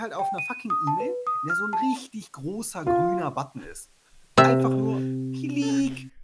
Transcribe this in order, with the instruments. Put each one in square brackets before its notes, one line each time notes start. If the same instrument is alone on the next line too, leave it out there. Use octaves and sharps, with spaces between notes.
[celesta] G5
D#7
D#6
A5
B4
D#6
F6
A5
[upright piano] F4
[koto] C3 E5